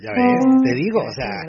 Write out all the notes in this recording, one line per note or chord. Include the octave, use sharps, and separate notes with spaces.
B3
C4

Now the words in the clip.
Ya ves, te digo, o sea,